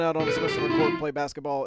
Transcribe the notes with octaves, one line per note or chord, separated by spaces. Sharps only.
A4
B4
A4
G4
F4
E4
F4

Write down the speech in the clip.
out on the Smith Center court and play basketball.